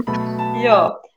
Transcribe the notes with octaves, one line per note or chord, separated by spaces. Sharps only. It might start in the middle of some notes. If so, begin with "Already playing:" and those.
B2 F#3 A3 B5
A5
G#5